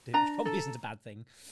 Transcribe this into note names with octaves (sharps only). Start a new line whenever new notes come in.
D4 A#5
A4